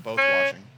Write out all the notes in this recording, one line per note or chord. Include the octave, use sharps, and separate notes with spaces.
C#4